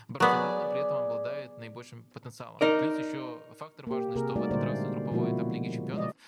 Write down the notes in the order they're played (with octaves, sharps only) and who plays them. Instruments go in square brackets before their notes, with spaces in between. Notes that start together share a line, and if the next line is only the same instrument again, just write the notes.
[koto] F#3 B3 [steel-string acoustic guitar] G#4 D5
[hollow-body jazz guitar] D#4 A#4 D5
[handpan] A#3 G4
C3 A#3 G#4 A#4
G3 A3 D#4 F#4 D5
A#2 D3 G#3 C5 D5
B2 F3 G#3 A#3 E4 F#4
G#3 D5 D#5